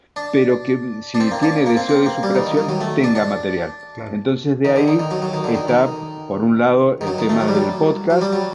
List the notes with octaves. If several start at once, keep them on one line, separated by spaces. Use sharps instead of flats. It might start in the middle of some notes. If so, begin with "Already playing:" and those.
D4
D4
C4
A#3
D4
A#3
C4
C4
A#3
G3
D#3
D#3
D#3
F#3
A3
D4
D4
D#3
D3
D#3
D#3
F#3
F#3
D#3
D3
D#3
D#3
D#3
F#3
D#3
A3
F#3
G3
F#3
F#3
G3
F#3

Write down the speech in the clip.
pero que si tiene deseo de superación, tenga material. Claro. Entonces, de ahí está, por un lado, el tema del podcast,